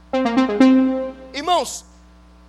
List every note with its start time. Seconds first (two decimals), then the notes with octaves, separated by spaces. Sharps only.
0.13 C4
0.25 A#3
0.37 C4
0.48 G#3
0.60 C4